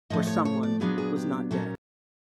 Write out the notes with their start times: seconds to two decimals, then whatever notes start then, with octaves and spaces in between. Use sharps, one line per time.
0.10 A2 F3 A3 D#5
0.27 C#5
0.45 C#5
0.63 D5
0.80 A#2 F#3 B3 D4 G#4
0.98 G#4
1.16 G4
1.51 A#2 F#3 A#3 C#4 A4